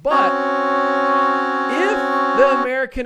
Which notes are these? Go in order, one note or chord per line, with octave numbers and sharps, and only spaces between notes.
C4 C#4 F#4 C#5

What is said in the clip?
but if the American